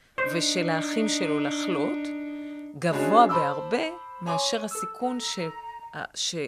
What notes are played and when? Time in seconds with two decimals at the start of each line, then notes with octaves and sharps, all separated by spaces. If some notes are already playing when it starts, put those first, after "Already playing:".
0.18 D4 D#4 C5
2.91 G#3 A3 C#4 D4 F#4 G#4
3.29 C5 A5 B5 C6 D6 E6
4.26 C#5 G#5 C6 D6
4.71 A4 E6
5.01 A#5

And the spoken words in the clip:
ושל האחים שלו לחלות גבוה בהרבה מאשר הסיכון ש... ש...